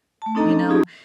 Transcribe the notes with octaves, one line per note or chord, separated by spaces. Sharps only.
A3 A5
C4 D4 D#4 A4 D#5 A#5
C#4
C#4 D#4 F4 G4 G#4